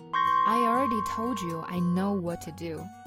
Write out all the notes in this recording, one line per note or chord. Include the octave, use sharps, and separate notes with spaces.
C6 C#6 G6 A#6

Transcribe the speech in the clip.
I already told you I know what to do.